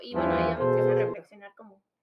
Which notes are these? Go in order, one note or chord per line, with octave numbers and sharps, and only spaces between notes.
E2 G2 E3 F3
B2 G#4 A4 C5